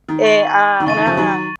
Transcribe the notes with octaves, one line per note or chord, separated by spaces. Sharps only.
D#3
C#6 A6 D#7 F#7
D#3
C#3 C#6 A6 D#7
D#3
C#3 F3
D#3 F#3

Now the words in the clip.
eh, a una